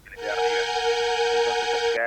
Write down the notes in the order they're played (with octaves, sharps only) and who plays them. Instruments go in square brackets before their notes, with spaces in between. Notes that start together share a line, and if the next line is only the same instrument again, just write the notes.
[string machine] A#4 F#5 G#5 G6